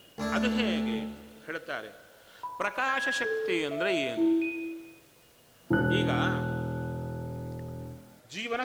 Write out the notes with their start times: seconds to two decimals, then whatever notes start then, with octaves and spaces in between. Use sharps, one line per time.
0.18 D2 D4 E4
2.43 B5
2.88 G#6
3.24 A4
3.71 E5
4.17 E4
4.42 D#7
5.70 E1 F#6